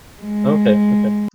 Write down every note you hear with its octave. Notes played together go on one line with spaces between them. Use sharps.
G#3